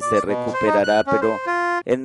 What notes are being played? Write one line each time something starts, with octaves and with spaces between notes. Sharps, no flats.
D5
B2
C5
D#4
F#6
C#4
C5
F4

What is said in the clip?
se recuperará, pero en